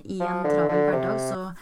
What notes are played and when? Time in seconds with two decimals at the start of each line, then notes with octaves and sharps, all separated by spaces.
0.20 F3
0.44 D3
0.69 D3
0.93 C3